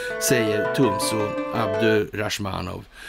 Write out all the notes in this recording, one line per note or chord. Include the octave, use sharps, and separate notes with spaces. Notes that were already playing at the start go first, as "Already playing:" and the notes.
Already playing: B4
A3
A3 A4
A3
B4
B2
C5
B2
D4
D4
D4
A3
A4 B4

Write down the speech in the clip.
säger Tumso Abdurashmanov.